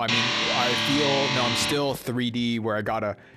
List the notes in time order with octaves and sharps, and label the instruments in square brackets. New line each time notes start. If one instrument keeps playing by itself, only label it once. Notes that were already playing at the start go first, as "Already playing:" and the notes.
[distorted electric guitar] A2 D3